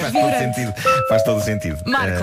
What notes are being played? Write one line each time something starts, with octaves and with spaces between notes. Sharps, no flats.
D#5 F#5
C5 E6 E7
C#5 E5
D#5
G#6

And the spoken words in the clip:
faz todo sentido. Faz todo o sentido. Marco.